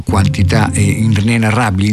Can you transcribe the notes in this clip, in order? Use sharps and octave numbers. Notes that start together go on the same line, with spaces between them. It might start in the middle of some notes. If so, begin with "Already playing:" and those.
F#2 C4
D3
F#2
D3
F#2 C4
D3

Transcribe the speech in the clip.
quantità inenarrabili